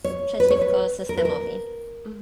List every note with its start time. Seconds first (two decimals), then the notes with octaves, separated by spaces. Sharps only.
0.04 C#5
0.40 B4
0.51 C#5
0.61 B4
1.09 A#4
1.17 B4
1.25 A#4